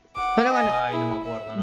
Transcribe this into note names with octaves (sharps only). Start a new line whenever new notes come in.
F#5 D6
D#5 G#5
E4 G#4
E5